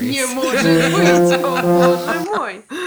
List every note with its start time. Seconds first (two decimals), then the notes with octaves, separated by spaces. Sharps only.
0.62 E3
0.96 F3
1.63 F3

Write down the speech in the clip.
Не может быть! О, боже мой!